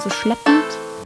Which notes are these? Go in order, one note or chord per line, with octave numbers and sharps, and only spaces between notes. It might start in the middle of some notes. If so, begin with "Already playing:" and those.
Already playing: E3 D4
A#4
E3 A3 C4 A4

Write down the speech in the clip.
so schleppend,